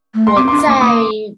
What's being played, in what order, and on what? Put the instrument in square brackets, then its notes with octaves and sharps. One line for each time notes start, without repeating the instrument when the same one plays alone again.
[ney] A3
[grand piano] C6
[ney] C4 [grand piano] D6
[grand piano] C6
[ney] D4
[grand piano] C6
[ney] A#3
[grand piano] D6
[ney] A#3 [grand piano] D#6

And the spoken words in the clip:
我在